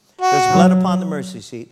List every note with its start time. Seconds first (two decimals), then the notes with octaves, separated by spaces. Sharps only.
0.21 F#4
0.50 F#3